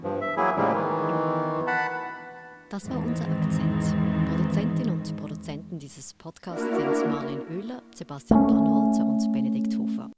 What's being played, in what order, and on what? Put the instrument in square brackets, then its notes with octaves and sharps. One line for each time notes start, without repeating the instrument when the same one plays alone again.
[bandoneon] G2 F3
E5
F#3 A#3 E4 G#4
A2 C#3 F3 G3 G#3 A#3
D#3 E3
F#5 A5 B5
[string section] E2 G#2 D#3 E3 C4
[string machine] A#3 D4 E4 F#4 A#4
[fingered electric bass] A3 A#3 C#4